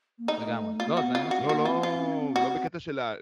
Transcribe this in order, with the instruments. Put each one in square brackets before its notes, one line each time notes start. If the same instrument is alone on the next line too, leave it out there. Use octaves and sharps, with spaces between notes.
[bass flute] A#3
[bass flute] A3 [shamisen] D#4
[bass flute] A3
[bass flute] A#3 [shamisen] F4
[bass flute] B3 [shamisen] F#4
[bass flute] C4 [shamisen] F4
[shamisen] F#4
[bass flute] A#3 [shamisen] F#4
[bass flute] C4 [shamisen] F4
[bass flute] C4 [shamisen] F4
[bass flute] C#4
C4
[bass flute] C4 [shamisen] F#4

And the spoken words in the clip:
לגמרי. לא, זה אני מסכים. לא, לא, לא בקטע של ה...